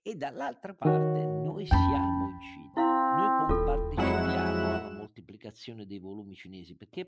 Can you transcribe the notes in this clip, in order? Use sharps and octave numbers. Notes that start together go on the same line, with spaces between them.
D#3 F#4 C#5
F2 C#4 G5 A5 B5
C4 E4 F5 C6
D#1 F4 A4
F2 F#3 G#3 E4 F#5 E7